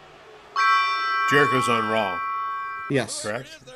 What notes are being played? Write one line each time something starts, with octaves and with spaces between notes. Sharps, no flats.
C#6 E6 G6 B6 D7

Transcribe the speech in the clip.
Jericho's on Raw, yes, correct?